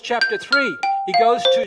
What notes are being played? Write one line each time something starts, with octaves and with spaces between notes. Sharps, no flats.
G6
F6
G5
F5
C5